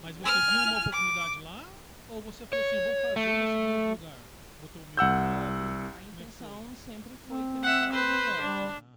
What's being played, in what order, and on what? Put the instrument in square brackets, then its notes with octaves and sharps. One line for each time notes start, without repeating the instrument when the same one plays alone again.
[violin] G#5 F6
D6
[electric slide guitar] C#5
A3
[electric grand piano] C2 F#5 E6 G6
[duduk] C4
[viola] E5 F#5
B4 C5
[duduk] G3 [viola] D4